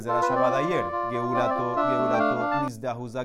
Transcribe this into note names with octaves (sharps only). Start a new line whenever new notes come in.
F4 A4
B4
C4
D5
F4
F4
F4
F4
C4 D5
E5
D5
F4
D4 E5
A3
G5
D4 F5
D4
A5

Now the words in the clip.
será Shabbat ayer, Geulato, Geulato, Misdahuza